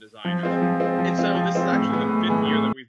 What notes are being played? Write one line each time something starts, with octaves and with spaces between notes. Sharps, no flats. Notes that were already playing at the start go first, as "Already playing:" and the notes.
F3
G#3 C4 F4
F3
G#3 C4 F4
F3
G#3 C4 F4
F3
G#3 C4 F4
A2
E3 G#3 B3
A2
E3 G#3 B3
A2